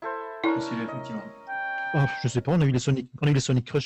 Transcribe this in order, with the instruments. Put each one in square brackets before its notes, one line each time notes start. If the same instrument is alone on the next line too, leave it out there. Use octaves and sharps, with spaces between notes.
[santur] E4 A4 C5
[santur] C#4 D4 A#4 [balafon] E4
[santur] D#5
[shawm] G5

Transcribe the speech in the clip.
Possible, effectivement. Ah, je sais pas, on a eu les Sonic, on a eu les Sonic Crush